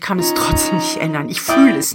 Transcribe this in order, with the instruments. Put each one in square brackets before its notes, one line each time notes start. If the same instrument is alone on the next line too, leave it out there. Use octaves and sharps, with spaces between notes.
[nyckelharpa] C#4 A#5 [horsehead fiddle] D#4 [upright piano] F4
[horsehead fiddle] E4 [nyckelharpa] D5 G5 [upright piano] E5 D#6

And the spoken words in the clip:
kann es trotzdem nicht ändern. Ich fühle es